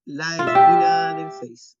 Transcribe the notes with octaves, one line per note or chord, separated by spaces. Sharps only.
F4
E5
G4